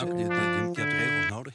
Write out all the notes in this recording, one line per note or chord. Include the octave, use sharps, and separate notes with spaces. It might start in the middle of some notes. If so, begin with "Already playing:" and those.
Already playing: F3
D4
D3 E4